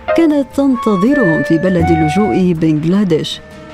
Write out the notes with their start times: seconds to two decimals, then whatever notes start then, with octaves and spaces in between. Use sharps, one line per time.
0.08 C5 D#5 F5
0.73 C#6
1.10 D5
1.80 F2 F#5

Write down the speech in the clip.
كانت تنتظرهم في بلد لجوء بنغلاديش.